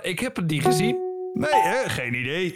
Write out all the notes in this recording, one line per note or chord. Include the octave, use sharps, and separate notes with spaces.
F#4
G5 A5